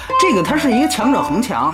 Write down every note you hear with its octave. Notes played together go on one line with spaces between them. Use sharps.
C5
E2
F#5
D4